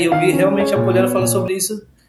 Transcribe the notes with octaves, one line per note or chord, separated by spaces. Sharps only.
D#3 F5
C#4
G#3
C#5
A#2
B3
A#2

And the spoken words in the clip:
E eu vi realmente a Poliana falando sobre isso